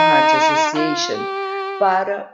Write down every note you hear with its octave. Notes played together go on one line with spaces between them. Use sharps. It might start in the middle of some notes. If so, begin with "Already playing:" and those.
Already playing: D#4
F4
G4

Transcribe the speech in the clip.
Heart Association para